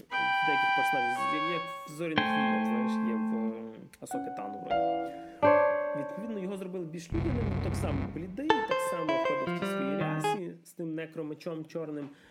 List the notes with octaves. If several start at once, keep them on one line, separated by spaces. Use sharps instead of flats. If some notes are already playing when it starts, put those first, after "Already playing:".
G5 B5
C#5
A3 C5 G5 G#5
C#4 F#5
E3 D5 F5
D4 C5 C#5
F#1 C2
A4
C5
E4
C5
F3
G3
D#3
G#4